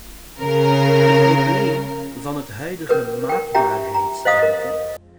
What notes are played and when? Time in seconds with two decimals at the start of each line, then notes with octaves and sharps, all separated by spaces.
0.40 C#3 A#4
2.89 C#4 A#4 B4
3.29 A#4 G5
3.55 C#4 G4 E5 G5 A#5
3.94 A#5
4.25 C5 D#5 F5 D#6
4.39 A#4 D#5